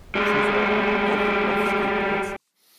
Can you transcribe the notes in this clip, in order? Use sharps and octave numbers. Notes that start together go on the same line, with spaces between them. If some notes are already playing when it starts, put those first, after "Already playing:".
G3 G#3